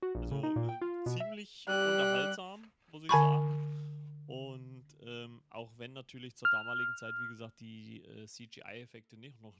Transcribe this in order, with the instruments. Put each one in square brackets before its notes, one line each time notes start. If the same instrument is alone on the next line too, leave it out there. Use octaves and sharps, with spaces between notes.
[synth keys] F#4
A#1
C#3
D#4
A#2
G5
F4
B2
E5
[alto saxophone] G3 [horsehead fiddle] G4 [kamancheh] F#6
[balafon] D3 G#5 B5 C#6
[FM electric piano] F6